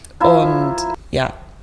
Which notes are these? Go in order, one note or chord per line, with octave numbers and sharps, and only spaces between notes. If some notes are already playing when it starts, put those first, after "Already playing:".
F3 E4 E5 A#5